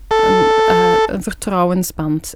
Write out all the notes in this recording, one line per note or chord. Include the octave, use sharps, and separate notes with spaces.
A4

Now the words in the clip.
een, eh, een vertrouwensband.